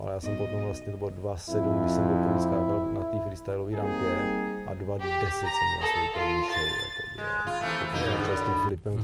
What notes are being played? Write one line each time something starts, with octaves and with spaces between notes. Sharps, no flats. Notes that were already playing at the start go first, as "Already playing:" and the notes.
B1 D#5
F2 E4
G3 A#3 C4 D#4 G#4
G4
A#5
A4
F4
A6
G#3
F4
C3 E3 A3
E2 A#3 D#4
B2 D3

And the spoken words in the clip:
Ale já jsem potom vlastně, to bylo 2.7, když jsem poprvé skákal na té freestylové rampě a 2.10 jsem měl svoji první show, jakoby, jo. Potom jo, jsem začal s tím flipem mm-hmm.